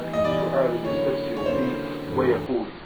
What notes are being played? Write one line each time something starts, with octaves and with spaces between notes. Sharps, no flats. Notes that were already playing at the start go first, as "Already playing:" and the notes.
Already playing: E3 G3 B3 D#4
D#5
E3 G3 B3 D#4 D5
D3 F#3 A#3 C#4 E4 C#5
C#5
D3 F#3 A#3 C#4 E4 C5
G2 E3 A3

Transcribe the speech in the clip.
بسؤال يستفسر فيه ويقول